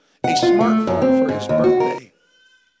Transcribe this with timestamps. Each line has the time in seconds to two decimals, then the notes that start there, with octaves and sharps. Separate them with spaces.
0.24 F#5
0.42 F4
0.61 A3
0.87 F#2
1.02 C4
1.29 G#2
1.49 D#2
1.64 F#4
1.80 A#4